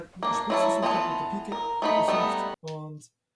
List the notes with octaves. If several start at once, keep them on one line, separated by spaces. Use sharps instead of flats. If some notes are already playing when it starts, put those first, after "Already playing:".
A#3 D4
F#3 E4 A5
E3 B3 F4 A4 A5
A#4
A3 D#4 B5
G3 A3 B3 D#4